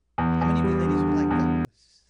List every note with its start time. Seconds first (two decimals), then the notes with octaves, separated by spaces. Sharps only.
0.18 E2
0.41 E2
0.64 G3
0.86 D3
1.08 D3
1.30 E2